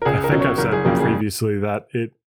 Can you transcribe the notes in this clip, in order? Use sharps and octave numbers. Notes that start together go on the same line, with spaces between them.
A#4
C#2 G#4
A#4
B2 F#3 C#4
C#5
F#1 A#4
G#4
F2 C#3 F#3 A#3
G#4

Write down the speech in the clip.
I think I've said previously that it